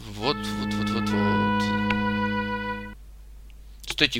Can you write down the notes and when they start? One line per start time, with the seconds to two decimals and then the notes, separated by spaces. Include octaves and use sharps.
0.22 G#2 A4
1.10 B4